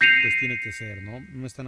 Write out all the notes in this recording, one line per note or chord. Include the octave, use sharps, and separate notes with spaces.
G6 A#6 C7 C#7 D#7 F7